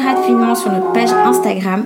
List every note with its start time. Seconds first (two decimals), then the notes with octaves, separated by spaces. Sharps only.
0.03 G#3 D#4 F#4
0.16 F#4
0.29 F#4
0.42 F4
0.62 F#4
0.82 F3 G#3 D#4 F4
0.94 F#4
1.08 G#3 G#4
1.21 F#4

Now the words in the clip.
rapidement sur notre page Instagram,